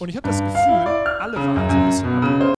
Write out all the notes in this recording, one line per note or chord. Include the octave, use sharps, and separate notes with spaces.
G2
F5
E4
D5
F6
C#3
F#2
F#2
B2
C#3
C5